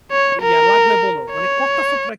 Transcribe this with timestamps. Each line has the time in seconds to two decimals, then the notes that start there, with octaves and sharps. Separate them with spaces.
0.12 C#5
0.42 A#4
1.31 C#5